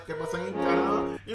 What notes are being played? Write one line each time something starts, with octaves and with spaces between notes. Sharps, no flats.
A#4 B4
F3 G#3 C#4 F4 A#4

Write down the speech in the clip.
que pasan en Canadá y